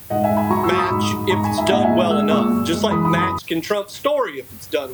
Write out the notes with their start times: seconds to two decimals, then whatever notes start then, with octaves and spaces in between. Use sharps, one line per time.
0.10 G#2 D#5 F#5
0.23 E5 G#5
0.30 G#2
0.37 G#5 B5
0.50 F#3 A#5 C#6
0.63 C#6 E6
0.71 F#3
0.77 B5 D#6
0.90 G#2
1.10 G#2
1.30 G#2 A#5 C#6
1.44 G#5 B5
1.51 G#2
1.57 E5 G#5
1.71 A#2 D#5 F#5
1.84 E5 G#5
1.91 G#3
2.11 G#3 E6
2.31 A#2 C#6 E6
2.51 F#2
2.71 G#3
2.91 E3 B5 D#6
3.05 B5 D#6
3.12 F#2
3.18 B5 D#6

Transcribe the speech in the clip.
match if it's done well enough just like match can trump story if it's done